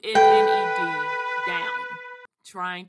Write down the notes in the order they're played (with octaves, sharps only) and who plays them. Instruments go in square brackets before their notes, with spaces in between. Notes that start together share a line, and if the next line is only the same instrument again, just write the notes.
[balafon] A4 [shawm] B4 [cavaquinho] G5